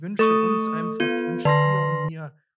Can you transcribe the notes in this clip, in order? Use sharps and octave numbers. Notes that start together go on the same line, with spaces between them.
A3 A4 C#6 D#6
B3 F4
D3 B4 C6 A#6